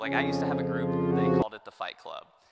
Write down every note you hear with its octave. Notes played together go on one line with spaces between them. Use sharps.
F2 C#3 F3 C#4
F4
F#4